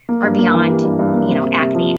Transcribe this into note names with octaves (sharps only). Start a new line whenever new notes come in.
A#3
G2
A#3
E3
G3
G2
G2
A#3
C3
C3
C3
F3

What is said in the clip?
are beyond you know acne.